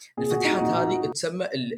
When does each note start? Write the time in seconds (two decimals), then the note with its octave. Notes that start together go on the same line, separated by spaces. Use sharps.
0.17 A#2 G#4
0.31 F#4
0.44 D#4
0.57 A#2 F#4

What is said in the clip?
الفتحات هذه تسمى